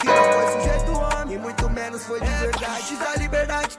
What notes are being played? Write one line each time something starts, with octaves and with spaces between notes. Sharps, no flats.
G#2 G3 B4 C#5 D#5